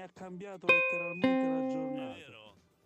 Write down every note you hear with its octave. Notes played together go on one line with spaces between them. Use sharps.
C5 D#7
C4